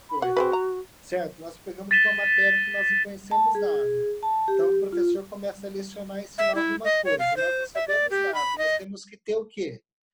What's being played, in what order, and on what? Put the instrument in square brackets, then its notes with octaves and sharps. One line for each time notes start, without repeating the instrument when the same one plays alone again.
[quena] B5
[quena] F#4 [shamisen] F#5
[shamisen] C4 G#4 B4
A#5
[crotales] A6 B6 D#7 E7 G7
[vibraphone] A5
G#4
A5
G4
F4
[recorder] E5
E4
D#5
C#5
F5
C5
E5
D5
G4
B5
D#5